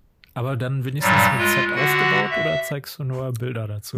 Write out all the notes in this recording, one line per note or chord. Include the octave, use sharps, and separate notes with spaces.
G2 A#2 F#3 G3 A6
G#3 F4
D3 F#4 F#5
E5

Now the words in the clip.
Aber dann wenigstens mit Set aufgebaut oder zeigst du nur Bilder dazu?